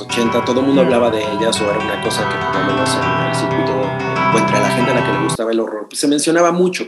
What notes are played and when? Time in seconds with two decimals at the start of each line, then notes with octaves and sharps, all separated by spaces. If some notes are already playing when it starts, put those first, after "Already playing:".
Already playing: B2
0.09 G3 F#4
0.26 A2 E4
0.42 A2
0.58 A2
0.74 G3
0.90 A2
1.07 A2
1.23 G3
1.39 G3
1.55 A2 F#4
1.72 A2
1.80 G4
1.88 G3
2.04 B2 G4
2.16 A3 B3
2.37 B2 B3
2.53 A3 C4
2.69 A3
2.77 D4
2.86 B2
3.01 E3 G4
3.18 C3
3.34 G3
3.51 C3
3.67 C3
3.83 C3
3.99 C3 F#4
4.16 G3 E4
4.32 G3 E4
4.48 C3 E4
4.64 C3 G4
4.80 G3 A4
4.97 A3
5.13 E3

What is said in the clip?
80, todo el mundo Mm. hablaba de ellas o era una cosa que por lo menos en el circuito en- o entre la gente a la que le gustaba el horror, pues se mencionaba mucho,